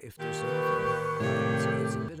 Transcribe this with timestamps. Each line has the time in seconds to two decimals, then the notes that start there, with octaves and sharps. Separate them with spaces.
0.19 A#2 D#3 G4
0.38 B4 C#6
1.20 F2 A2 C3 D4 G4 A4 C#5